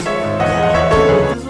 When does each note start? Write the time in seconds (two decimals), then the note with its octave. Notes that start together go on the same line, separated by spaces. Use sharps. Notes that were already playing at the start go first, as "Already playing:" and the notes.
0.05 G#3 C#5 E5
0.22 G#2
0.40 E2 D#5 F#5
0.57 G#3
0.63 F#5
0.74 E2 C#5 E5
0.91 C#3 A4 C#5
1.08 F#3 G#4 B4